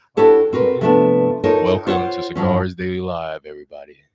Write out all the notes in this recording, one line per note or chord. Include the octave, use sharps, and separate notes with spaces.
D4 E4 F#4 G4 A4 C#5
C4 F#4 A#4 B4
C3 F3 A3 B3 C#4 D4
D#4 F4 A4 A#4 C#5
F4 C5 C#5 E5 F#5
G2 F3 F#3 C#4